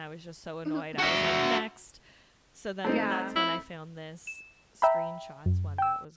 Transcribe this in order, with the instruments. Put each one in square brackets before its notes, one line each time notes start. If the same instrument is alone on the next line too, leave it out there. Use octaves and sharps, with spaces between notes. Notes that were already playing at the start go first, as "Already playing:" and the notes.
[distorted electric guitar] F#4 E5
[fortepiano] A3 C4 D#4
[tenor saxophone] E4
[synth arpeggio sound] E7
E5 G5 A#5 B5
F#2
G5 E6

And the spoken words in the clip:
i was just so annoyed i was like next so then yeah. that's when i found this screenshots one that was